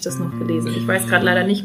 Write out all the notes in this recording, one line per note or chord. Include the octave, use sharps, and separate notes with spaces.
C3
A#2
A#2
A#2